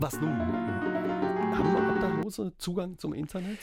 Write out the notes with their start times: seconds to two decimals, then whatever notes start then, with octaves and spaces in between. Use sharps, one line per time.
0.13 A#2 F#4
0.26 A#2 F4
0.40 E4
0.49 F#3 F4
0.68 A#2 F#4
0.81 F#3 D#4
0.95 E4
1.05 F#3 F4
1.22 F#3 G4
1.36 A2 G#4
1.59 F#3
1.64 G4
1.78 A2 F#4
1.95 F#3